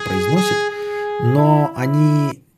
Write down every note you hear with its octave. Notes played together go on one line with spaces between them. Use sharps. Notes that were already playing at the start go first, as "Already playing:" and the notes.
Already playing: G#4
G#4
G#4
E4
E4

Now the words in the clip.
произносит, но они,